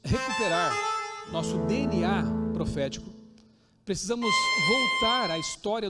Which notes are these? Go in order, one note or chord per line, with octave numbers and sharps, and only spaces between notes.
C4
A5
A4
G#4
A4
E2 A3
C6